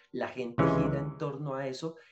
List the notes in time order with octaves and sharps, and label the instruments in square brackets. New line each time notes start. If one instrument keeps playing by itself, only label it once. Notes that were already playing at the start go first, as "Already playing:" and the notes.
[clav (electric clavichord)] C#2 C3 E3 G#3 C#4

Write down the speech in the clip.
La gente gira en torno a eso